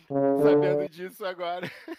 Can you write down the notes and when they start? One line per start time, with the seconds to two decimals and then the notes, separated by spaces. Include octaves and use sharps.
0.11 C#3
0.39 D3